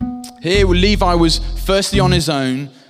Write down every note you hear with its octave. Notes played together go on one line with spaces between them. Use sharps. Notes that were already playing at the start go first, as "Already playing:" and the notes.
B3
F1
C#2 C4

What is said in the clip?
Here, Levi was firstly on his own,